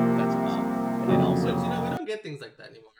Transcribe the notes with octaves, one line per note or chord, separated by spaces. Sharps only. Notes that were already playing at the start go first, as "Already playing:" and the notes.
Already playing: C2 C3 F3 A#3
F2 C#3 F#3